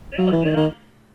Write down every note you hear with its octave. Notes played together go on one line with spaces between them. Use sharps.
F#3
E3
D#3
D#3